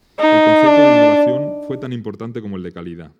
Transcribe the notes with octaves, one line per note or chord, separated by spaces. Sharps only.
D#4
D4